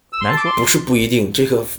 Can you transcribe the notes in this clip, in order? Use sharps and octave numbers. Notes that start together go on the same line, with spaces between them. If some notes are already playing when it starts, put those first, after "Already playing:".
E6
C6
A5
D6
C6